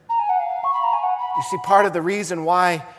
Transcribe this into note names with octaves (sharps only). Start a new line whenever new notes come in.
A#5
G#5
F#5
F5
C#6
B5
A#5
G#5
F#5
B5
B5
B5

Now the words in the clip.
You see, part of the reason why